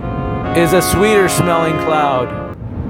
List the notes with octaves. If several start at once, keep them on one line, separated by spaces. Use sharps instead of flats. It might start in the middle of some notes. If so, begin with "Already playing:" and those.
Already playing: C#3 F3 B3 F4
F3 G#3 C#4 F#4
F4
D3 F3 G#3 D4